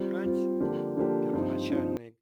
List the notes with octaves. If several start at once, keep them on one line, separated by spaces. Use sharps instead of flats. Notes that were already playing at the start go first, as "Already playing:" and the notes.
Already playing: G3 C4 F4
G3 C4 F4
D3 F3 A#3 D4 G4
D3 F3 A#3 D4 G4
G2 F3 C4 D#4
G2 F3 C4 D#4